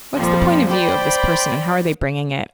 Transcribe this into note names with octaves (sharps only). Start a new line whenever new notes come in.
F2 A#2 F3 G3
C5 D5 G5 B5